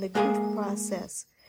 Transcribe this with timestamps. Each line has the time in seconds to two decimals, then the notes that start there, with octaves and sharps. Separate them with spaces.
0.15 G#3 A#3 G#4 F5 G#5